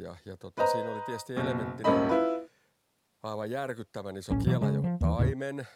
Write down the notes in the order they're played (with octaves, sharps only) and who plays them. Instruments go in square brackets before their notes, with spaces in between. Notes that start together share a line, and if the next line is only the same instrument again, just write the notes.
[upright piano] B4 C5 D#5 A#5
F#1 B2
D#1 G#1 A#3 C#4 D#5 B5
E4 F4 B4
[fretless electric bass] D1 A1 C#4
B2 E3 F#3
C#3 G#3
F3
D#2 E3
D#2 A2 C#3